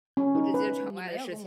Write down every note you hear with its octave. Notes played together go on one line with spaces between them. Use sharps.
C#4
D#4
B4